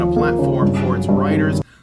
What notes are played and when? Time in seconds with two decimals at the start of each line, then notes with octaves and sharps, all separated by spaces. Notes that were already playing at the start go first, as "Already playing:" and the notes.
Already playing: D#2 F3
0.16 A#3
0.39 C#3
0.62 G2
0.85 F#3
1.09 G2
1.30 D#3